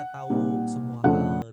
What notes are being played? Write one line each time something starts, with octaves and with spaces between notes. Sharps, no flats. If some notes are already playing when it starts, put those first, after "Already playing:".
Already playing: F#5
A#2 G3 C4 D#4
F2 C#3 F3 A3 D4 F#5